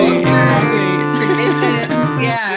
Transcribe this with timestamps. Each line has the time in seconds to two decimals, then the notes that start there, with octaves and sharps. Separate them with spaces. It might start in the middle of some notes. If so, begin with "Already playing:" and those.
Already playing: F3 C4 G4 D5
0.24 C3 D#3
0.47 D#3
0.57 D3
1.89 D#3
2.02 D3
2.17 C3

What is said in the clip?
Culture, exactly. traditions. Yeah.